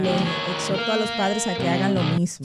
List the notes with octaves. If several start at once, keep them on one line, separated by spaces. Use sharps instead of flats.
D2 G4
D#3 C#5
A#4 F5
C3 G3
B1